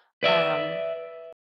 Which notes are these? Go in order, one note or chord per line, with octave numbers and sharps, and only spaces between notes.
B4 D5 E5